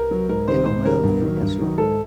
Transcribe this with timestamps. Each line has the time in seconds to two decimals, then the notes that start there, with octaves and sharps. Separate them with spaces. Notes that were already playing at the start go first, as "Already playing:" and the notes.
Already playing: A#4
0.11 F#3
0.29 G#2 A#4
0.48 D#3 G3 C5
0.66 G#2 C5
0.85 D#3 G3 A#4
1.03 G2
1.22 D#3 F#3
1.41 G2
1.59 D#3 F#3
1.78 G#2 A4